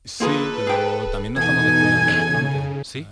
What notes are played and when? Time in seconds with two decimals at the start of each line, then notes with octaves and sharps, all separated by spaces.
0.20 A#3 F4 G#4 A4 B4
0.67 G#4 G5
1.36 E2 B2 D#4 A4 G#5 G#6
2.05 C#3